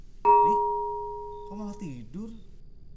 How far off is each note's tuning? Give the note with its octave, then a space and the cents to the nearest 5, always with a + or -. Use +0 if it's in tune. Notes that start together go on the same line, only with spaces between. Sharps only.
G#4 +0 A#5 +25